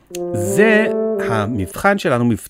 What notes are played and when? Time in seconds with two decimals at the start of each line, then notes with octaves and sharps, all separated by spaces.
0.13 F3
0.47 G3
0.81 A3
1.15 G3